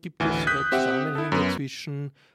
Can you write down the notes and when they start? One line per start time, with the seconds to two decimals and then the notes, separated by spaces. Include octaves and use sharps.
0.20 A1 D2 E3
0.47 D#6 F#6 G6 B6
0.72 C4 G4 E5 F#5
1.15 E4 A4
1.32 F#2 B3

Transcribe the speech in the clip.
gibt es äh, Zusammenhänge zwischen